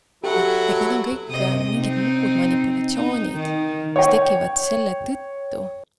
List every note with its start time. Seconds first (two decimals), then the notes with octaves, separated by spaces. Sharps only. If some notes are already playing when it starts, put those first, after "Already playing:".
0.24 F#3 E4 G4 A4 F#5
1.28 C3 D#5
1.77 C4 D#4
2.96 D#4
3.34 D#3
3.96 C#5 G5